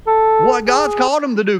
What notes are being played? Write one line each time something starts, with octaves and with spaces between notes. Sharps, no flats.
A4
G#4